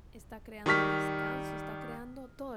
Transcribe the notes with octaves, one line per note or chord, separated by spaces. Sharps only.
D#3 G3 C#6 F6 B6